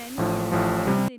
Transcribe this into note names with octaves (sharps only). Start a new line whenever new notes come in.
A1 A2 F3
A1 A2 F3
C3 G3